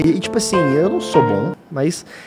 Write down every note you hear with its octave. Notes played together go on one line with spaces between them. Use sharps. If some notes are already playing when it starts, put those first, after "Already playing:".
Already playing: A3
A3
F4 C5 C6
A3
D3 A#4 A#5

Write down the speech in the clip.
E, tipo assim, eu não sou bom, mas